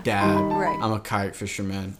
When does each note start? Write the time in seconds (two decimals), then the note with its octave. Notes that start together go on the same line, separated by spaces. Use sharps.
0.21 D#3 G3 D#4 C6
0.36 B5
0.51 A5
0.66 B5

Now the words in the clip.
a dad. Right. I'm a kayak fisherman.